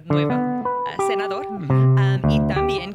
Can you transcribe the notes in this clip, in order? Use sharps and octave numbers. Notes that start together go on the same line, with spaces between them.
D3
B3
B4
G4
C3
D2
G4